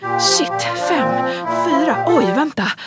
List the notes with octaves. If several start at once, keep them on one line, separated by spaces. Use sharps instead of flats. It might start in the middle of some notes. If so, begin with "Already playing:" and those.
A#2 G4
F3
A#2 G4
F4
F3
D4
A#2 C4
F3
A#2 E4
F3
A#2 G4
A4
G3
G4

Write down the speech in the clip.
shit, fem, fyra, oj vänta,